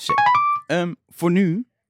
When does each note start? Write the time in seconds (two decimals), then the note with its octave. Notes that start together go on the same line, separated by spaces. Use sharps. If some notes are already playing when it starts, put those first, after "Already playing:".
0.10 C#6
0.18 G#5
0.26 B5
0.35 D6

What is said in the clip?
Zeker. Ehm, voor nu,